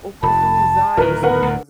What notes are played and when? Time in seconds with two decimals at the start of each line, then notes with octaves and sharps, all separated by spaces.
0.23 F1 A5 B5
0.97 D1 D#3 A#4 B4
1.23 B3 A#4 B4 F#5
1.42 D2 A2